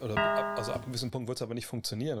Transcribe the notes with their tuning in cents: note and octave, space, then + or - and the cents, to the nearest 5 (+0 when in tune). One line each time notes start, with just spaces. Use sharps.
G#3 -40 E5 -10 A#5 +0